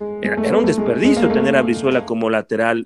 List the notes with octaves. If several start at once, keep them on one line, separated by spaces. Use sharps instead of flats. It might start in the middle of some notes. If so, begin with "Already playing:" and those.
Already playing: G#3
G#3
A3
B3
A3
G#3
G#3
A#3
A3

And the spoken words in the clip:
era, un desperdicio tener a Brizuela como lateral.